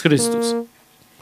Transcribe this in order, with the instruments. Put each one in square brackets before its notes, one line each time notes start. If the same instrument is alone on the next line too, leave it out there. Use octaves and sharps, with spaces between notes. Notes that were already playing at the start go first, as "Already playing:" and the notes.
[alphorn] A#3